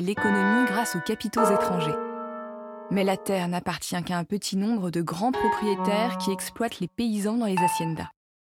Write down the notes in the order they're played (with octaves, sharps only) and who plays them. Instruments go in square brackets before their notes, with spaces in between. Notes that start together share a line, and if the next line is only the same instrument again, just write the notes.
[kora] D4 [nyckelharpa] E4 F#5 [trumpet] B4 [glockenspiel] F#6 A6
[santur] G#3 A#3 A4 E6
[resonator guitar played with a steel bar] F#3 G#4 A#5
F#4
[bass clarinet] F#3
[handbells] A5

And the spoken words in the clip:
l'économie grâce aux capitaux étrangers. Mais la terre n'appartient qu'à un petit nombre de grands propriétaires qui exploitent les paysans dans les haciendas.